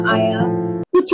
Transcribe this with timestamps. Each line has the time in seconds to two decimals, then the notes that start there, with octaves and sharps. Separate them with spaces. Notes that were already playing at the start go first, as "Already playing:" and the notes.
Already playing: A2 F3
0.11 A2
0.40 F3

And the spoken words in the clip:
आया, कुछ